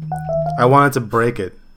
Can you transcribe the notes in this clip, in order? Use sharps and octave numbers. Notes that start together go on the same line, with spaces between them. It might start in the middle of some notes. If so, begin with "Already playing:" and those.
Already playing: D#3
D#2 F#5
E5
D#3
F5